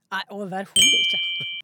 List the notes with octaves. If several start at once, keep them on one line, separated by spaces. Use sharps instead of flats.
D7 F#7 G7